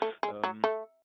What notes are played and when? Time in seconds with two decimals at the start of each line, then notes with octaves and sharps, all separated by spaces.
0.02 A3
0.23 G#3
0.44 F#3
0.64 A3